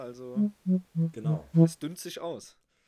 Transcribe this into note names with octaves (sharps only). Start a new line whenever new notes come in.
G#3
F#3
E3
D#3
E3